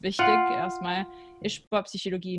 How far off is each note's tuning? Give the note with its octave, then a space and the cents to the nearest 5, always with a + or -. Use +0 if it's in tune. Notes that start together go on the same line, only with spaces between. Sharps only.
F4 +0 F#5 +0